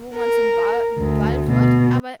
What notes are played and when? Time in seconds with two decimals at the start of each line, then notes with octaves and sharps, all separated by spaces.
0.16 A#4
0.98 D2
1.48 B2